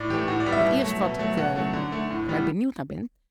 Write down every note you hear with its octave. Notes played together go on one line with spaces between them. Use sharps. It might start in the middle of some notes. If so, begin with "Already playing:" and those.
Already playing: A2 D5
E3 A3 G4
A2 F#4
D5
G3 B3
E5
B2
F#3 A3
B2
F#3 A3
B2 F#5
F#3 A3
D3
A3
A2
E3 G3 B3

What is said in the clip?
het eerste wat ik, waar ik benieuwd naar ben,